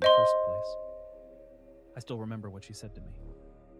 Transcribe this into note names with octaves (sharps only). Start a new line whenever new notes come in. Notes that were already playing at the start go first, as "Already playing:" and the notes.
C5 D#5 C6